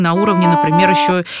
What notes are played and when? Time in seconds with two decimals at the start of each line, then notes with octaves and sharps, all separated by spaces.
0.15 E4
0.43 D4
0.71 D4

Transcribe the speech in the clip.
на уровне, например, еще